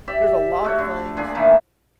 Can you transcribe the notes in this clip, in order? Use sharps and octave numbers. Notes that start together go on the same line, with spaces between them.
G4 D5 E5
A3 F#4 C#5
D3
A#2 D4 G#4
A2 D#3 E3 A#3